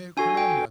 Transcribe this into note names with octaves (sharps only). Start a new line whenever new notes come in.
D4 F#4 A4 G#5
G5